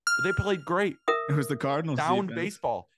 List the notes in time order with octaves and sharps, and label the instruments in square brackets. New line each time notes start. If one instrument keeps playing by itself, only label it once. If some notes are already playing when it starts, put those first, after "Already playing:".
[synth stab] F6
[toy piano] A#4 E5 D#6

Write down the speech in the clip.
But they played great, It was the Cardinals. sound defense. baseball.